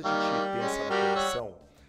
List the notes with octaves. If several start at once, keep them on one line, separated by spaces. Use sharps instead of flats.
D#3 G3 A#3
G#3 C#4
G3 F#4 G4 A#4
C#5 F#5 E6